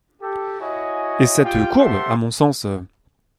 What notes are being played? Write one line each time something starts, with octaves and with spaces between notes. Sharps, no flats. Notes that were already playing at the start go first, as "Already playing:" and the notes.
G4 A4
E4 F#4 C#5 D#5 G#5
G3 F4 G5
G4 A4 C5 E5 F#5 C6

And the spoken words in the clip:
Et cette courbe, à mon sens, euh,